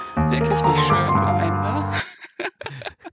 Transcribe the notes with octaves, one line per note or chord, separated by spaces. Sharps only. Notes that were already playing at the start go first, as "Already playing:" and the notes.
Already playing: D#6
D#2
A#3
G#5
D3 A#5
C6
G2 D6
C6
G2
F5